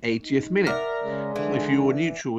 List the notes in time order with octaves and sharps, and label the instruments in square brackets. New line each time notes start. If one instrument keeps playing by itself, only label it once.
[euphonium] D#4
[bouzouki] A#4 [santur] D5 E5 F#5
[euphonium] C#3 [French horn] G#3
[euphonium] D3 [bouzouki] E3